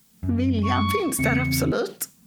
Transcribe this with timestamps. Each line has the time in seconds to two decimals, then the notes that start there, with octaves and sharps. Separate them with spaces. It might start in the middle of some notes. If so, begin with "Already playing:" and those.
0.23 F#2
0.63 C#6
1.19 E2 C#3 C4 C#7